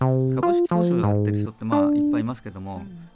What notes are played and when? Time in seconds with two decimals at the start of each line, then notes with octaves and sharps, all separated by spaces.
0.01 C3
0.43 F4
0.71 F3
1.03 G#2
1.72 D4